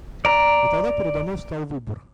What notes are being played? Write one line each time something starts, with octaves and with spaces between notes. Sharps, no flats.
D5 A#5